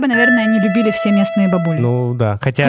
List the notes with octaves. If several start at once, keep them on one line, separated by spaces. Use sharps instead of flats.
E5 A6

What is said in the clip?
бы, наверное, не любили все местные бабули. Ну да, хотя...